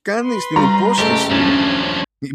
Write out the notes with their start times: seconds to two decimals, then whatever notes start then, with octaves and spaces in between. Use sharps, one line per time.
0.22 B4 C6
0.56 G3 A#5
0.98 F#1 A3 G4
1.30 D#1 F#2 F3 A3 C#4 D4 E7